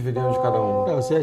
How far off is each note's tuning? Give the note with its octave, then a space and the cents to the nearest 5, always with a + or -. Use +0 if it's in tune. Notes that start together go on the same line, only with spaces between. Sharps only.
C4 -35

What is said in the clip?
dividendos de cada uma. Não, se a